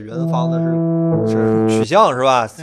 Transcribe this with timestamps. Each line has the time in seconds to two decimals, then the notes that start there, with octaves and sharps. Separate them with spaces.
0.14 E3
1.14 A2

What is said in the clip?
圆方的是是取向是吧？